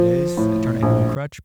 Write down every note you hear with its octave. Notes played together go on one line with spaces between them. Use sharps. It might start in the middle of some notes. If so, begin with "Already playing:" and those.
Already playing: F3
A2
A#1